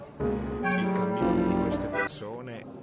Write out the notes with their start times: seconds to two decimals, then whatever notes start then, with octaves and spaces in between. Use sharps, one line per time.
0.20 C#2 B2 G#3 A#3 B3
0.63 F#3 C#5 G5
0.81 A2 G3
1.20 F#1 B1 G2 F3
1.71 D4
1.93 G4 B4 E5